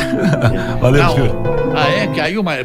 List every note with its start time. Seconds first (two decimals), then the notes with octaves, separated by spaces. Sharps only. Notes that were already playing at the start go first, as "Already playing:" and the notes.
Already playing: C2 E4
0.12 A#2 F#3
0.31 C2
0.50 A#2 F#3
0.68 A#1
0.88 A2 F3
1.07 A#1 B4
1.26 A2 F3
1.45 D2 B4
1.52 A#4
1.58 B4
1.63 C3 D#3
1.71 B4
1.82 D2 C5
2.03 C3 D#3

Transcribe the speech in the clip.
É. Valeu, não, senhor. Ah, é? Caiu uma.